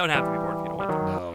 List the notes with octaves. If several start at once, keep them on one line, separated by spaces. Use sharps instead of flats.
E3 G3
G3
D#3 F#3